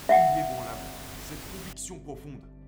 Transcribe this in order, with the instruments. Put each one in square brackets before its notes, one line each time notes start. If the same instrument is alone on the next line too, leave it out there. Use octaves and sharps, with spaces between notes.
[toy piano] E5 F#5